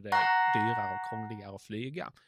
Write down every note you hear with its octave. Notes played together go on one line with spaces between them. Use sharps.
F#5 A#5 C#6 F#6 A#6